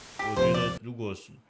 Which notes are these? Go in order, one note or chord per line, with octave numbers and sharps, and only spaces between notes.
G4
D2 C3 F3 C4 C5
D5